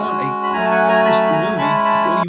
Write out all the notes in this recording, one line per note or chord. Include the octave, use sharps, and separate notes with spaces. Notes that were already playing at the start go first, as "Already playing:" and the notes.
Already playing: G#3 C#4 F#4
B5
F#3 A3 C#4 G#5 A#5
A5
F#5 G#5
G#5 A#5
A5 B5
B5
G#5 A#5
G#3 C#4 E4 A5 B5
A5 B5